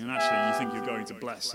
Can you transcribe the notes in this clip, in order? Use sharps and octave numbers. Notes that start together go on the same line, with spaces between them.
B3 G4 E5 G#5